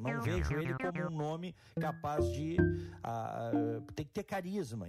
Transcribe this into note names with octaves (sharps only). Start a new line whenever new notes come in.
A#3
A2
D2
D#3
C3
C4
D#3
E3 G#6
F2 F4 D5
C2 F#2 E3 D#4 F4 G6
D4 F5